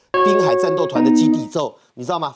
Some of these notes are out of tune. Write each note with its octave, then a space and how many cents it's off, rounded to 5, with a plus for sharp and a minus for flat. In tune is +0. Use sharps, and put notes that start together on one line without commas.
F#4 -5 C#5 -20
B3 +0 D#4 +0